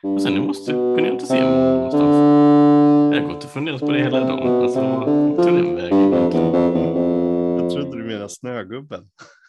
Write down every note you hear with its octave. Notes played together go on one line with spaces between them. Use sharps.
G2
B2
C3
D3
D3
C3
B2
C3
D3
F3
G2
F2
E2
F2
E2
F2